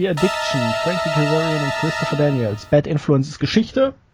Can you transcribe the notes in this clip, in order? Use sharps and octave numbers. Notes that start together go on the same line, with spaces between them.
D#5 E5 A5 A#5 E6 F6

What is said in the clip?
The Addiction, Frankie Kazarian und Christopher Daniels. Bad Influence ist Geschichte.